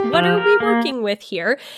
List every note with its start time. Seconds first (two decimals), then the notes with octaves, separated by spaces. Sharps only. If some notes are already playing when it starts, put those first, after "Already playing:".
Already playing: G4
0.13 F3
0.38 A#4
0.60 A#3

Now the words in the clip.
What are we working with here?